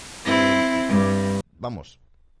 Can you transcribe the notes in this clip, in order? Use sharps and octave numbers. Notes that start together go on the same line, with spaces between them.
C4 E4
G2